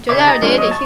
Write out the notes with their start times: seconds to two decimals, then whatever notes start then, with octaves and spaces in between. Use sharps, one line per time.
0.09 C#3 C5 C#5 E5 D6
0.27 D#4 G4 A5 A#5
0.42 F3 G#3 C#4 D4 F4
0.58 F#3 C#5 D#5
0.71 A5 C#6